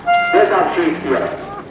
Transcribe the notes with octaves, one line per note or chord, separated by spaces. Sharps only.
F5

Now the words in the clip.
Deshalb schießt ihr.